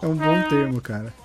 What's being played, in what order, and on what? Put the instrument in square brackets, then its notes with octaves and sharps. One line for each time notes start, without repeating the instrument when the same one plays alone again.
[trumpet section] D#4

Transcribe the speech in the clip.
é um bom termo, cara.